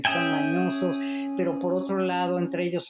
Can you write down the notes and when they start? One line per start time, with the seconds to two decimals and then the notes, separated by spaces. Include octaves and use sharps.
0.05 C#4 G#4 E5 G5 G#5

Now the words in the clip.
son mañosos, pero por otro lado, entre ellos